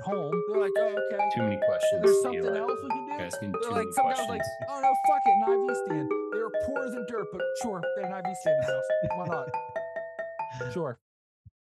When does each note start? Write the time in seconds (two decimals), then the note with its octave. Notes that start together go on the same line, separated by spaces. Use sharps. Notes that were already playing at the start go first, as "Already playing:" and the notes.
Already playing: C#5
0.12 G#4
0.33 G#4
0.54 G4
0.76 D#5
0.97 C5
1.19 G#5
1.40 C5
1.62 D#5
1.83 D#5
2.04 G4
2.26 F5
2.48 C#5
2.68 A4
2.90 A5
3.11 A5
3.33 C#5
3.54 A4
3.76 A4
3.97 G5
4.18 E5
4.40 E5
4.62 E5
4.83 G5
5.04 G5
5.26 G5
5.47 G4
5.69 B4
5.90 D#4
6.11 G#4
6.32 B4
6.54 D#5
6.76 B4
6.97 B4
7.18 G#4
7.40 C5
7.61 F#5
7.83 C5
8.04 F#5
8.25 F#5
8.46 D#5
8.68 C5
8.90 D#5
9.10 A5
9.32 B4
9.54 A5
9.76 E5
9.96 E5
10.19 E5
10.39 A5
10.61 B4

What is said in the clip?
home. They're like, oh, okay. Too many questions. There's something Eli. else we can do. You're asking They're too like, many some guy was like, oh no, fuck it, an IV stand. They were poorer than dirt, but sure, they had an IV stand in the house. Why not? Sure.